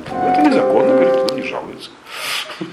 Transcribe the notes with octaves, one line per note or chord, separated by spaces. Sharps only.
F#1 F#2 C4 F4 F#5
G4 C5